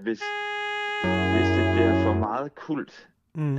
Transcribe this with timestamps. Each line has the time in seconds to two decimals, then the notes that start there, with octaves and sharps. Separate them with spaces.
0.21 G#4
1.04 F#2 A#2 C#4 E4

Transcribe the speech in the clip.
hvis, hvis det bliver for meget kult, mm.